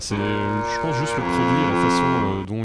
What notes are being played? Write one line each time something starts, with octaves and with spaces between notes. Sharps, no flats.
G2
A#2
F2
F2